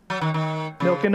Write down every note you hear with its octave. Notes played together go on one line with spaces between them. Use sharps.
F#3
D#3
D#3
C#3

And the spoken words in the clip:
milk and